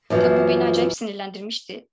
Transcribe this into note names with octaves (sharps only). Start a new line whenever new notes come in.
F#2 E3 F3